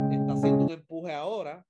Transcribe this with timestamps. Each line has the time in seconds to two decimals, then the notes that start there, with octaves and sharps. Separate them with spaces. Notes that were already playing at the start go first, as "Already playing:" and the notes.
Already playing: C#3 G#3 C#4 G5
0.43 C#3 G#3 C#4